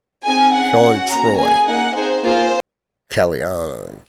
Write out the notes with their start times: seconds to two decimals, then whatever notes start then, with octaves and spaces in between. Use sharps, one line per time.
0.25 C4 D#4 G#4 G#5
0.53 C#4 G#4 F#5
0.81 C#4 F#4
1.09 A#3 C#4 F#4 A#5
1.38 A#3 C#4 G#4 G#5
1.67 A#3 D#4 G#4 F#5
1.95 C4 D#4 G#4 C5
2.23 A#3 F4 G#4 C5